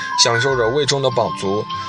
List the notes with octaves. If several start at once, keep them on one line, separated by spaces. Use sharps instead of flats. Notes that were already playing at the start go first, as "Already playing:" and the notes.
G#6
B5
B6
F#6
C6